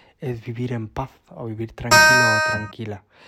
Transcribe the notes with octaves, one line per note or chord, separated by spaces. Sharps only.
D#4